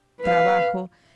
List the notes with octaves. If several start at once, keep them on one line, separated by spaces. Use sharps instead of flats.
B4 F5